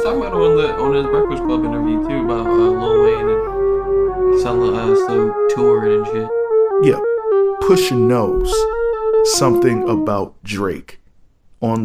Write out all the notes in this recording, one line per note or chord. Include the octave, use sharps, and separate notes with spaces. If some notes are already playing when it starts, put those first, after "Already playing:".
Already playing: A#4
G#4
A4
A4
G#4
G#4
F4
D#4
D4
D#4
E4
F4
F4
F#4
A4
G#4
A4
G#4
A4
G4
F#4
G4
F#4
G4
G#4
A4
A#4
A4
G4
G#4
A#4
A4
G4
F#4
A4
A#4
A4
A4
F4
F#4
F4
D#4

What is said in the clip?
talking about on the on his Breakfast Club interview too about uh, Lil Wayne and selling uh so touring and shit. Yeah, Pusha knows something about Drake on